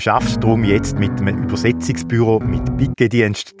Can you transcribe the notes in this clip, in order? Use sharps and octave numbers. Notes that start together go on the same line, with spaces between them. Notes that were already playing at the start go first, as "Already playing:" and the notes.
G#1 A#2 G#3
F#1 C#3
G2 B2
E2
F1 A#1 B2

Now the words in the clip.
schafft darum jetzt mit einem Übersetzungsbüro mit Bigedienst